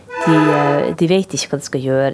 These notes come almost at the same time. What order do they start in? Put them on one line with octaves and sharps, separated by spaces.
B4 A5 E4 G#4